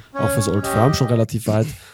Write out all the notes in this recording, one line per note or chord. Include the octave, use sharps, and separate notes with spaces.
C#4 C#5
C#4
G4 D#5
G4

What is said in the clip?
Auch fürs Old Firm schon relativ weit.